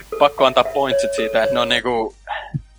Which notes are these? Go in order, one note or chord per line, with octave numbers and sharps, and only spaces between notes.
A4
E5
E5
C#5
A4
C#5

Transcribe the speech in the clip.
pakko antaa pointsit siitä, että ne on niinku